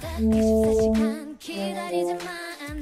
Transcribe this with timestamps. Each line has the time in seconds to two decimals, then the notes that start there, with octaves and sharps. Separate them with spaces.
0.17 A3
1.55 G3
1.90 F3